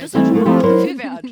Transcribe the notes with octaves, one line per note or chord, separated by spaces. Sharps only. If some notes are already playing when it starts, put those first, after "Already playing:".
E3 G3 A3 C4 D#4 E4
F#3 A3 A#3
F3 A3 C4 E4 G4
F#3 E4 A#4 C5 D5